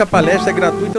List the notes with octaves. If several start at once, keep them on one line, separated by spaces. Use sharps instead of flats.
G#2 F3 A3
G4
F#4
G4